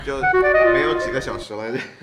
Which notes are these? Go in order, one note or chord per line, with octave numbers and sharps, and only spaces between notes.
F#5
F#4
D5
D#5
F4